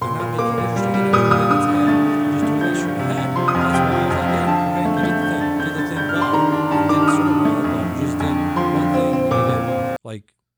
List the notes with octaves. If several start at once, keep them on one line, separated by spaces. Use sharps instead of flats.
A#2 C6
A#2
A#3 D6
A#2
G3
G3
A#2 D#6
A#2 D#6
D3 D#6
G2
A3 A6
D3
G2
A3
F3 G6
G2
C3
C3
F3 C6
D#6
F2
F6
C3 G5
F3
F2
F3
D3 A5
D3
A3
G6
A3
G6
D3 G6
D3 A6
D3 G6
D3 A6
G2 G6
F6
D4
C6
D#3 A#5
D4
G2 A5
D#3 D6
F6
G2 D#6
D4
A3
F2
F2
D3
F2
D3
F3 C6
D3
C4
C4
A#2 D6
A#2
C4